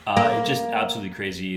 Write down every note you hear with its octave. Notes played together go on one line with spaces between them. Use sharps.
A#3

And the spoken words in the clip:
Uh, it just absolutely crazy.